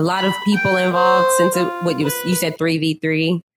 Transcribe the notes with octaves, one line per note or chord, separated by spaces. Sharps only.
B5
G5
C5
F4
B4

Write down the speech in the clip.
lot of people involved since it what it was. You said three v three.